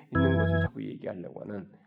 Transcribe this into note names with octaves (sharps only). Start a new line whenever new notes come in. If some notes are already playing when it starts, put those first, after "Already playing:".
F#2 E3 B4 E5 G#5 G#6